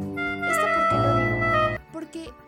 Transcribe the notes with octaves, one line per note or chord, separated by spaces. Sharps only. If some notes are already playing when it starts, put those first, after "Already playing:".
Already playing: G2 D3 G3
F5
F5
E5
D#5
E5
A#1 G#2 F3 G#3
E5
D#5